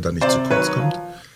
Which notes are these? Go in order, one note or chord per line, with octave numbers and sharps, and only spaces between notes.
C3 C5 D5
D#3 F#3 B4 C#5
F3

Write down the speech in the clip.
da nicht zu kurz kommt.